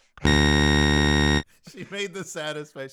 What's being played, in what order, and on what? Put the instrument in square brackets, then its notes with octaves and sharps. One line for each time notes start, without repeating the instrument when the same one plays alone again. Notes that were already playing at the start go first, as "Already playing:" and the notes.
[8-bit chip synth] D2 A#6